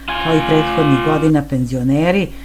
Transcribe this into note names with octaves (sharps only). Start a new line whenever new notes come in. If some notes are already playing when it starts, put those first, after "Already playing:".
F4 G#5